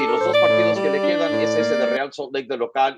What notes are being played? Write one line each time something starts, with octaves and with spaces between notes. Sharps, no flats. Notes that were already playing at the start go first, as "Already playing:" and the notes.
Already playing: D4 A4
A#4
A2 C5
D5
A2
G3 D5
D4
A2
A#3